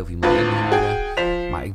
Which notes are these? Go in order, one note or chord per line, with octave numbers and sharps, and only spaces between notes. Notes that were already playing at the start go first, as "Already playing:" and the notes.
G#1 D2 F4 B4
F#4 G#4 G5
F3 C5 B6 F7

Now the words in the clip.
of iemand inhuren. Maar ik